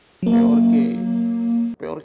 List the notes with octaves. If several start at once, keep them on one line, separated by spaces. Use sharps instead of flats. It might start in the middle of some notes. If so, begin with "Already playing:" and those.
F#3 A#3